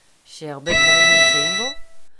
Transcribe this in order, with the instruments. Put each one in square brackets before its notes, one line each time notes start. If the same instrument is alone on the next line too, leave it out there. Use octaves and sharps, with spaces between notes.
[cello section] E5 [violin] B6